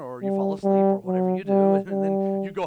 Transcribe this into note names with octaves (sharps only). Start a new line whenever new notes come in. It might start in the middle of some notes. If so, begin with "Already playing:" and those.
G3
G3
F#3
G3
G3